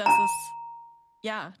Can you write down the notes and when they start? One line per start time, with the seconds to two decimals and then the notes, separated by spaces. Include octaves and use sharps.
0.06 A#5